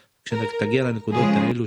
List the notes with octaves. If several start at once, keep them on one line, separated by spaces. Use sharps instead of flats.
A#4
C#3 F3 G#3 G#4